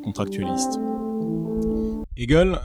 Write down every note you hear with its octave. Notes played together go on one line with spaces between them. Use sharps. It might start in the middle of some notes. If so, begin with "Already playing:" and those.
Already playing: D4
G3
C4
A3
A3
E3
A3
D4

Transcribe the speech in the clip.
contractualistes. Hegel,